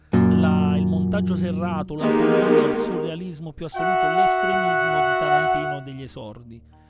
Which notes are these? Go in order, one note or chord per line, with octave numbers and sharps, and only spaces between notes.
F#2 A#2
D#3 G#3 A#3 B3 D#4 G4
F#4 E5 F#5